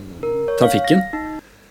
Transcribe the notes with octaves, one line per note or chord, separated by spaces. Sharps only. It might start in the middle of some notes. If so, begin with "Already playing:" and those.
A#4
C#5
F5
A#6
D#4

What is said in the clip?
trafikken.